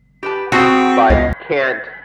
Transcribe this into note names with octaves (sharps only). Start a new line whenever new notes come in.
G4 B4 A5
C4 F#4 G#4 A5
C#2 B2 D#5 F5